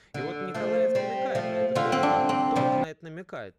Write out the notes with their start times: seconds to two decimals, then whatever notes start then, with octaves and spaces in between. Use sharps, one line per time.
0.14 D3
0.54 F3 A3
0.95 G3 C4
1.35 F3 A3
1.75 D3 G3 F4
1.92 C4
2.03 D4
2.29 C4
2.56 C3 F3 G3